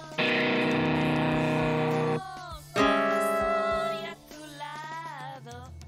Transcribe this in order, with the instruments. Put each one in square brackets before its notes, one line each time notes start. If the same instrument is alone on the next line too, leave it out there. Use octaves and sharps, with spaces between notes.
[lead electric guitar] B2 D#3
[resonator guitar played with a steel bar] G3 G#3 C#4 [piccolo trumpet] E5